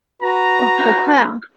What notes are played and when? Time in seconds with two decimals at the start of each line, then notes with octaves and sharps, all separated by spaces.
0.22 F#4 B4 A#5